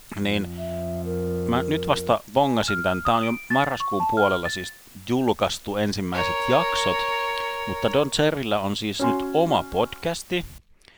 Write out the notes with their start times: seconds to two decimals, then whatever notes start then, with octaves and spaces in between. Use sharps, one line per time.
0.19 F2
0.58 E5
1.05 A#4
2.41 G#5
2.68 F6
3.05 D#6
3.23 D7
3.50 A6
3.80 C#6
4.00 A5
4.17 F6
4.45 A6
6.13 A#4 C#5
8.99 C#4 F#4 G#5 C6